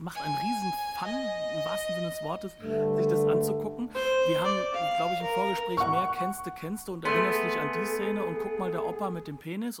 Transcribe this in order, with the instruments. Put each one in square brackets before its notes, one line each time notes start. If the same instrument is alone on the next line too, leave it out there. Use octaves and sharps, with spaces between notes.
[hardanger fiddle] G#5
D#5
[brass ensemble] G2 D3 A3
[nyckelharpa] C5
D5
F5
A#4
[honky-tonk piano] F#5 C#6
[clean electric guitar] A3 B3 [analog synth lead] G#4 [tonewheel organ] A4 [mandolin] C6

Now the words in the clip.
macht einen riesen Fun, im wahrsten Sinne des Wortes, sich das anzugucken. Wir haben, glaube ich, im Vorgespräch mehr kennst du, kennst du und erinnerst dich an die Szene und guck mal der Opa mit dem Penis